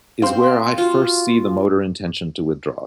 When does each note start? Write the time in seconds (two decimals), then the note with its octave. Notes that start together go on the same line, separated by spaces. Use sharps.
0.22 C4 C5 F5 C6
0.78 F4 F#4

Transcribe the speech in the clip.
is where I first see the motor intention to withdraw.